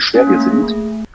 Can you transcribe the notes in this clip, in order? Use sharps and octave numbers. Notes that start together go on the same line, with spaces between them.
C#4
A#3
A3
G#4
A3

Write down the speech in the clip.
schwer wir sind.